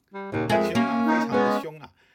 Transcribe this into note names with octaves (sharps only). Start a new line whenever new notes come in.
G3
D#2 A#2 C#3
F2 G#3 A#4 E5
A#3 C#4
D#4
G#3 B3 C#4 B4 D#5